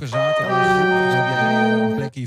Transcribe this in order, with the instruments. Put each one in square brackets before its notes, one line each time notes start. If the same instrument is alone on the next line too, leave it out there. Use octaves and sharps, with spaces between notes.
[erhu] D#5
[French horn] F#3 [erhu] G4 [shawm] G5
[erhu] D#4
[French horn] A3